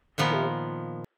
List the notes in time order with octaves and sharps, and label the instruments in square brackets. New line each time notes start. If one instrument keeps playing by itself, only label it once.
[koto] A#2 D#3 F3 B3